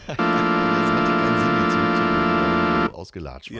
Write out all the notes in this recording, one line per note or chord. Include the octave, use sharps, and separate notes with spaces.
F3 A3 A#3 D4 E4 F4